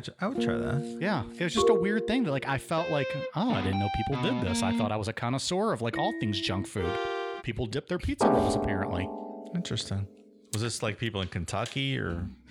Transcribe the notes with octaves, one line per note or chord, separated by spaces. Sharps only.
A#3 F4
F4 G4 A#4
C5
D3 B3
G5
B2
A#3
E4 A#6
F4 G4 A#4
G#3 A3 B3 C#4 D4 G4